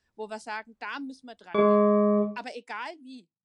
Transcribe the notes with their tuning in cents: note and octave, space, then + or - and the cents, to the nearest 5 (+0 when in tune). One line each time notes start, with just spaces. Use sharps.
G#3 +0 D6 -45